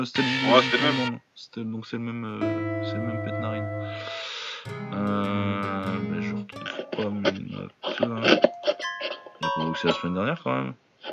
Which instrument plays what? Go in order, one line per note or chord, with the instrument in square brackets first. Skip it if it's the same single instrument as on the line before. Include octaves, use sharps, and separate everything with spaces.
[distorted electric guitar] A#4 A5
[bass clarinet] G#2 [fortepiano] E4 [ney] E5
[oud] C3 E3 G#3
D3
G#2 A3
G3 A3 G4
A#2 G#3
C#4 D5
[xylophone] F5
C6 G#6 A6 B6
C#5 A#5 B5 C#6 G6
C#6 E6